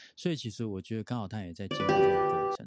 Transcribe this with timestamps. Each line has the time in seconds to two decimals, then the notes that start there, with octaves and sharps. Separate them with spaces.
1.71 D5
1.80 B4
1.89 G4